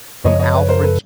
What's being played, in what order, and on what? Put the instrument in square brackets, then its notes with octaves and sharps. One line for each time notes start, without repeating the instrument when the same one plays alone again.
[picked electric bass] F#2 C#3 F3 [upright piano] C#5 D#5
[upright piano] C#5 D#5
B4 C#5
A#4 C5
A4 B4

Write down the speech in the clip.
from Alford's